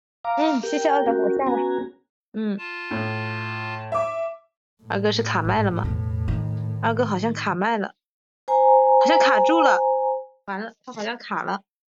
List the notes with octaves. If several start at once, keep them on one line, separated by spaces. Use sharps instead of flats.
F5 A#5 D6
G4 A#4 G5
C#4 F#4 G4 A#4
B3 C#4 F#4 G#5 A#5
F4 A5
A2
E5 D6
A2
G#1
E2 B2
D#3
C5 G#5 A#5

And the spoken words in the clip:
嗯，谢谢二哥，我下了。嗯，二哥是卡麦了吗？二哥好像卡麦了。好像卡住了，完了，他好像卡了，